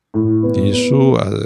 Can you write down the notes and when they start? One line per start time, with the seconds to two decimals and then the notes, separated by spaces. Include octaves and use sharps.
0.14 A2
0.43 B3
0.73 B3